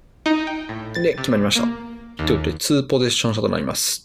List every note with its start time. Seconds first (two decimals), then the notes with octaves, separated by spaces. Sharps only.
0.26 D#4
0.47 G5
0.69 A2
0.95 A6
1.18 C3
1.55 A#3
2.19 D#2